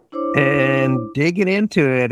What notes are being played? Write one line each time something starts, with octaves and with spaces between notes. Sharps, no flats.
D4 E4 C5 C#5 D6